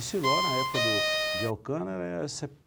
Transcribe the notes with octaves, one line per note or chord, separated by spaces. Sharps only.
C6
D#5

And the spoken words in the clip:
E Siló, na época do, de Elcana, era essa,